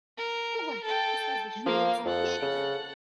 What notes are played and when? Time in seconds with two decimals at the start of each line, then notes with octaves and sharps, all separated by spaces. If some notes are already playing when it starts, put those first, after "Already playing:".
0.18 A#4
0.84 A4 G5
1.66 F3 A#3 F5
2.05 F2 A4 F#5
2.42 C#3